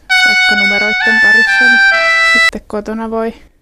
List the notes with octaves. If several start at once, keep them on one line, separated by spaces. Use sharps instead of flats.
F#5
F#5
A5
G5
E5